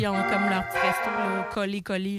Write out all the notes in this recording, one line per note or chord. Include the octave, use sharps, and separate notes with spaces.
A#2 G4 F5
F#4 C5 F5 G5 G#5 B5
G#3 A#3 A#4